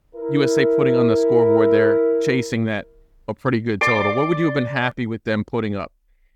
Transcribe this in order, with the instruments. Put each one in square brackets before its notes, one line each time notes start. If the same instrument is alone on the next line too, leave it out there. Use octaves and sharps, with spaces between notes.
[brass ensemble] E4 A#4
[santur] D5 C6 D6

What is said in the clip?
USA putting on the scoreboard there, chasing that a pretty good total? What would you have been happy with them putting up?